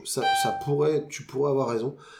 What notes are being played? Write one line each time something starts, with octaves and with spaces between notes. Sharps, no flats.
G5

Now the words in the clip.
Ça, ça pourrait, tu pourrais avoir raison.